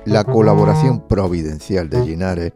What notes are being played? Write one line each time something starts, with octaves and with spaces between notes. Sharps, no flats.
C3
C3
C3
D#3
B2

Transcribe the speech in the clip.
La colaboración providencial de Linares